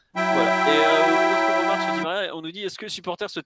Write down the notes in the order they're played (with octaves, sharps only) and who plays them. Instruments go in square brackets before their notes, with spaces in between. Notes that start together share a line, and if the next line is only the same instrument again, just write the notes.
[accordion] F#3 E4 E5 G5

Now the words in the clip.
voilà. Et euh, autre remarque sur Di Maria, on nous dit est-ce que le supporter souhaite